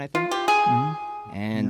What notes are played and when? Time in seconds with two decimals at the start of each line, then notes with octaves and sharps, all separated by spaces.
0.15 F4
0.31 G4
0.48 G#4